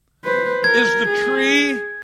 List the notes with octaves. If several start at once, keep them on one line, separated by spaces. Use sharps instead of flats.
B4 C5
A#4 G#6
G#4